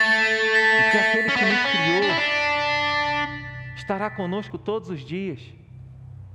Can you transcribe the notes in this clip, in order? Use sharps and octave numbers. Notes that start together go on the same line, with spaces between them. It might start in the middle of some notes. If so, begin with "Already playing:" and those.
Already playing: A3 A6
B6
A6
C#4
B3
A3
B3
C#4
D4
E4
D4